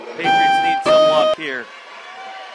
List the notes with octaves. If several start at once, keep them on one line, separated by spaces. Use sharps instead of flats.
G5
D#5